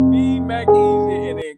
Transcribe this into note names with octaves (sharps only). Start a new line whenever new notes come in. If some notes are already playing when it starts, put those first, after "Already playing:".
Already playing: F2 C3
G#4